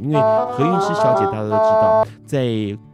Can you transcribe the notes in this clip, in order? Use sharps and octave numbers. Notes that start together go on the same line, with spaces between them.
A3
B3
B3
A#3
G3
G#3
A3
G3
A3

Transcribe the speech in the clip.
因为何韵诗小姐大家都知道，在